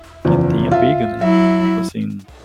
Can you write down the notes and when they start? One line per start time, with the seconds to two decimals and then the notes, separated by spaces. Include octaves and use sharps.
0.25 F#1 E2 F3
0.71 F4 E5
1.21 F#3 E4 E5